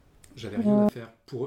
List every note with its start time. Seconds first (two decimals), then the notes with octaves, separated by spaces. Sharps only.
0.56 A#3
0.63 G#3